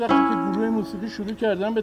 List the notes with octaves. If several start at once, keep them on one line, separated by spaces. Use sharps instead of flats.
C#4 E4